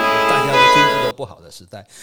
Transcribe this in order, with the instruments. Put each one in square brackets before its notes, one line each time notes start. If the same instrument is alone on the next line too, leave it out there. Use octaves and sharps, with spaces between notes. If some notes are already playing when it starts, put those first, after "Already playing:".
Already playing: [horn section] A2 G#3 C#4 E4 G#4
A2 G#3 C#4 G#4 B4